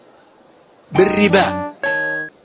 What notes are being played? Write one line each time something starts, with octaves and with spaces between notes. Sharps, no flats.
F#2 D#4 G5 C6
D4
D#3 C#5 A5 G#6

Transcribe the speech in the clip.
بالربا